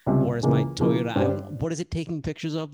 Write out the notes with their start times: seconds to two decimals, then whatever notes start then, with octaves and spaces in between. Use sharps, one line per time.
0.06 C#2 C3 G3
0.43 C#2 C#3 E3 A#3
0.80 C#3 F3 A#3 E4
1.16 G2 G3 C#4 G4 C5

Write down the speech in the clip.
Whereas my Toyota, I, what is it taking pictures of?